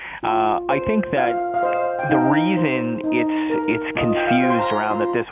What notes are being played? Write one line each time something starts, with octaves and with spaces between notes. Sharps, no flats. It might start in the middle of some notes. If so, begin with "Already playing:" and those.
F4
C5
F4 F5
F5
C5 D#5
G5
D#4 F5
C5
D#4
A#4
F4 D#5
G5
F5
C5
C6
A#5
F4 C6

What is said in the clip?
uh, i think that the reason it's it's confused around that this